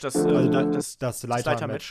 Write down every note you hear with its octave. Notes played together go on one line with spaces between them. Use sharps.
D3 F3 A3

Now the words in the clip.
Das, äh, Also da, das, das, Leiter Leiter-Match.